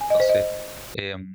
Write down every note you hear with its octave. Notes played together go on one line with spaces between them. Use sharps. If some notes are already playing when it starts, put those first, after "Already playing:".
G#5
D#5
C5
D#5